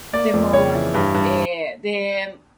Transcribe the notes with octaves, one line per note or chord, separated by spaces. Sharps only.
A#3 D5
F2
C#3 C#5
E3
G2
G2